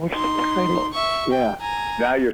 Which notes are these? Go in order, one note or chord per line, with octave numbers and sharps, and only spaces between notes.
D#4 C6
E5 C#6
G5
G#5 A#5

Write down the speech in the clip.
which is exciting. Yeah. Now you're